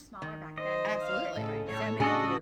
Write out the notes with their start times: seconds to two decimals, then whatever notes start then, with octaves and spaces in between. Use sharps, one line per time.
0.22 D#3
0.58 C5 D#5
1.02 F5
1.36 A2 C#3 A4
1.67 A2 A4 C#5
2.00 C#3 D4 F#4 G#4 A4 D#5 C#6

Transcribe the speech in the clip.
smaller back then. absolutely, Right now, so I many mean, fewer